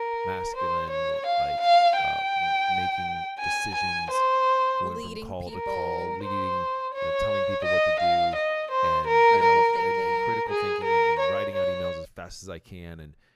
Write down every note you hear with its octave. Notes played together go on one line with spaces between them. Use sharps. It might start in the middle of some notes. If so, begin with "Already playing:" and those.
Already playing: A#4
C5
C#5
F5
F5
G5
G#5
G#5
C5
A#4
C5
C#5
D#5
F5
D#5
C5
A#4
A#4
A#4
G#4
A#4
C#5
C#5